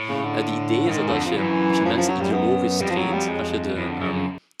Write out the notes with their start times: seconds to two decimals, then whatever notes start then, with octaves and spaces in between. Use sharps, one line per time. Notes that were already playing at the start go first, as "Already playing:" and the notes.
Already playing: A2
0.09 C#3
0.24 D3
0.88 G#2 D#3
1.08 C#3
1.13 F2 D3
1.26 F3
1.37 F#2 E3
1.85 F3
1.93 E3
1.97 F3
2.09 F#3
2.21 G3
2.33 B3
2.81 F2 G3
2.90 F3
2.97 F#3
3.13 G3
3.29 G#3
3.76 F2 E3
3.89 D3
4.01 F#2 C#3
4.13 C#3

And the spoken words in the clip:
Mm -hmm. uh, die idee is dat als je, als je mensen ideologisch traint, als je, de, um,